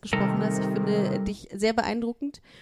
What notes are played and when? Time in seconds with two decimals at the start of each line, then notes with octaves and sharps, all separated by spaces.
0.13 C3 D#3 G3 A4 A#4